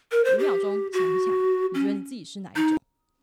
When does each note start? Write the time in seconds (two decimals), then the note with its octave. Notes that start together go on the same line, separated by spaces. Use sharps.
0.12 A#4
0.25 C5
0.39 G4
0.93 F#4
1.74 C#4
2.56 D#4